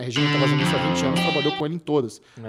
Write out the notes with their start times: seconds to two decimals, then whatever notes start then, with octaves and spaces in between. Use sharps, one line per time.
0.17 D3
0.60 F2
1.18 G4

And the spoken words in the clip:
A Regina que está fazendo isso há 20 anos, trabalhou com ele em todas, é.